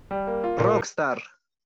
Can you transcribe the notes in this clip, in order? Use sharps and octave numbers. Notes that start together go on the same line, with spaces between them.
G3
A#3
F4
A#2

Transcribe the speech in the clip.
Rockstar.